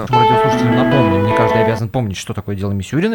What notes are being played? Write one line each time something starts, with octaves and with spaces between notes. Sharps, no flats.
A4
A3
B2
E4
B4
B4
A3
A3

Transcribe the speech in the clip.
Нашим радиослушателям напомним, не каждый обязан помнить, что такое дело Мисюрина.